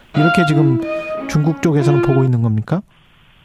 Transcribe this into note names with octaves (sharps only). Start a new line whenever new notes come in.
F5
E4
D#5
C#4
F4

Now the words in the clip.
이렇게 지금 중국 쪽에서는 보고 있는 겁니까?